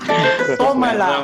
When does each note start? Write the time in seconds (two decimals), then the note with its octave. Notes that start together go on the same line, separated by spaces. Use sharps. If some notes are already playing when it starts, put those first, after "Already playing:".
0.08 E4 A4 D5
0.23 C5
0.39 B4